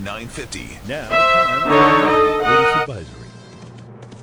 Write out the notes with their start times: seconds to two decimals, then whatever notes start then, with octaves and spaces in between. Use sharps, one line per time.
1.08 C5 E5
1.66 D3 D#4 A4 C#5
2.09 A4 D#5
2.42 A#4 D#5 F#5